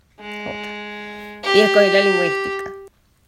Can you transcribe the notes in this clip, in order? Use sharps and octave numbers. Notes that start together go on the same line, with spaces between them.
G#3
G4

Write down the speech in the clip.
J. Y escogí la lingüística.